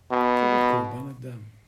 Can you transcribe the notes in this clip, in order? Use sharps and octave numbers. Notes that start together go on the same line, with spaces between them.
B2